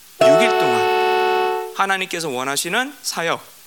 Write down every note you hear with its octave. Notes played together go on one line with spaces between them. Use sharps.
F#4 A4 E5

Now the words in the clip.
6일 동안 하나님께서 원하시는 사역,